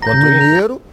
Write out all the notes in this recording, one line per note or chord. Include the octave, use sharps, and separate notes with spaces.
A#5 G6 A#6
A#5 F7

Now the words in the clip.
contra Mineiro.